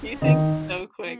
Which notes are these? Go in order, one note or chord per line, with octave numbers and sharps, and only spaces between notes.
D#3 D#4